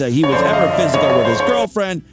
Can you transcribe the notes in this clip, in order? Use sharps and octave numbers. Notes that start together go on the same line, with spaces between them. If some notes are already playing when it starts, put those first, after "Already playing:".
C#5
F#2 D3 F3 C5 D5
D#5 F5
D5 E5
C#5 D#5
C#5
C5
C#5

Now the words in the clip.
uh, he was ever physical with his girlfriend,